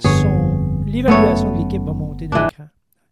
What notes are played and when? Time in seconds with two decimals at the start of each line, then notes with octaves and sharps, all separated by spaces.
0.04 G1 F2 B3 G#4 C#5
1.08 F#2 A3 B3 A4 C#5
2.32 G#2 E3 F3 G#3 D4